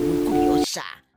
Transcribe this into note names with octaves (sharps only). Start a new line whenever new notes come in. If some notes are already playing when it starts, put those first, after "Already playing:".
Already playing: D4 F4 A4
D4 F4 A4 F#5